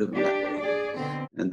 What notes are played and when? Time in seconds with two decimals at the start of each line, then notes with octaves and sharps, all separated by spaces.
0.15 D4 G4
0.58 G#4 D5
0.97 B2 D3 C4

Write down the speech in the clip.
of him that way. And